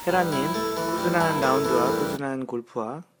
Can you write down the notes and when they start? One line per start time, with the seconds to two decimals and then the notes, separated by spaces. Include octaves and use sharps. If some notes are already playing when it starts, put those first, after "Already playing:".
Already playing: A#5
0.09 G2
0.32 E4
0.54 A3
0.77 E3
0.98 G2
1.20 E4 A5
1.37 A#4
1.43 A3
1.54 A4
1.65 E3
1.70 A4
1.87 G2 A#4